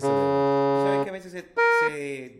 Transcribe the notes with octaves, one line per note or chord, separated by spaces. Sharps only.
C#3
A#4